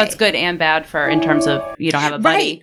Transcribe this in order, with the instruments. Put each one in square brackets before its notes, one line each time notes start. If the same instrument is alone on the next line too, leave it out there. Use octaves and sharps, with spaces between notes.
[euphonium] E4 [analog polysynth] C#5 [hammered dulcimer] D5 G5 G#5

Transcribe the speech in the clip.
That's good and bad for in terms of you don't have a buddy.